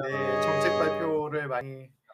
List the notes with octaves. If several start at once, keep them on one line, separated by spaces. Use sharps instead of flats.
G2 G#4 C#5 D#5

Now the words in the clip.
네, 정책 발표를 많이